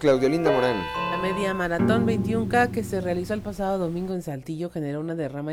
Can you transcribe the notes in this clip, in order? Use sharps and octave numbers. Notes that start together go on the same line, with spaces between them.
A#3 G4 F5
G#4 B4 D#5 A5 G6
A2 C#3 F3 C6 E7
F#2 A#2 G3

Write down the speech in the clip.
Claudio Linda Morán. La media maratón 21K que se realizó el pasado domingo en Saltillo generó una derrama